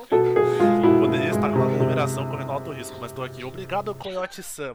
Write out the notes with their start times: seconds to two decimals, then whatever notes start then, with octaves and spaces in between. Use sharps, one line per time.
0.12 B2 A4
0.36 B2 G#4
0.60 G#3 F4
0.83 B2 E4
1.08 B2
1.32 G#3
1.56 C3
1.80 C3